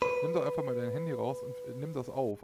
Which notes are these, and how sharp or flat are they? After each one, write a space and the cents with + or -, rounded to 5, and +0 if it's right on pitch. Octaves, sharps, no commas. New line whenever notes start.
B4 +5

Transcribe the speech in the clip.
nimm doch einfach mal dein Handy raus und nimm das auf.